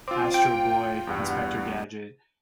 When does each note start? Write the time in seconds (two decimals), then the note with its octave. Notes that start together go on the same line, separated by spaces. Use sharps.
0.08 C4 F4 D6
0.34 G5
1.07 E2 G2 F#5